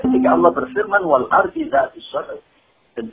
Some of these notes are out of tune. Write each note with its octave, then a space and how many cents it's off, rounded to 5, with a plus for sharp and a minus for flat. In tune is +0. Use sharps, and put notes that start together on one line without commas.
C4 -30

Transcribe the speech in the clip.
ketika Allah berfirman wal ardi dan